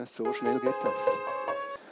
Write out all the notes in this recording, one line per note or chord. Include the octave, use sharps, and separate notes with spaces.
G#4
G#4
C5
C5
C5
C#5
C#5